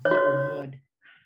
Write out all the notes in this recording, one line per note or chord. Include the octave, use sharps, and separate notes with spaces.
C#5
F#4
C#5